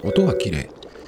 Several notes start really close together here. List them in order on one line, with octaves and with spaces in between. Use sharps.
B4 C#5 G4 F#4